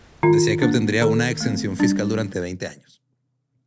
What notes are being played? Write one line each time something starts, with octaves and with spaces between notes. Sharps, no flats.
D#3 F4
A#3 D4
D#3 A4
A3 C4
G3 D4